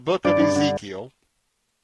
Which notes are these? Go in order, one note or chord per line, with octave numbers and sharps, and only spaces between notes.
G2 D5
G2
D3